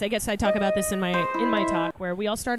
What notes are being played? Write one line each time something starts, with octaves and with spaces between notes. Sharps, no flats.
D#5
C5
E4
E5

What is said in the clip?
I guess I talk about this in my in my talk where we all start